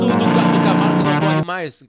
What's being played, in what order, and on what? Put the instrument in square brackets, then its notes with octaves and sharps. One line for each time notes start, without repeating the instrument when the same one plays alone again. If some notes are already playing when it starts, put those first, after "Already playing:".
Already playing: [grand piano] A#2 F#3 A#3
[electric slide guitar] G#2
D3 F3
D3
D#3